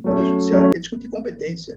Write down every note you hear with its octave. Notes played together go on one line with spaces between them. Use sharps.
F#3 A3 C#4
F#3 A3 C#4